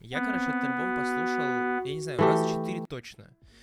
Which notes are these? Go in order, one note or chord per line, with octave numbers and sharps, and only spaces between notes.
B3 C4
F#4
E3 A3 G4